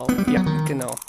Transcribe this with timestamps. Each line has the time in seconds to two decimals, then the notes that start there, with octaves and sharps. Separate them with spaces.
0.09 B3
0.18 G3
0.27 B3
0.37 F#3
0.46 D#3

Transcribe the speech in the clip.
auf. Ja, genau.